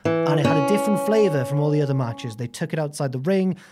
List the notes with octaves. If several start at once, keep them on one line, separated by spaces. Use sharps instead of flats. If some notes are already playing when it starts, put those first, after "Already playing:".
E3
C#4